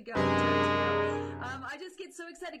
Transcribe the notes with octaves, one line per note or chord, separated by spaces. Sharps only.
F#2 C3 G#3 D4 G#4 A#4 B4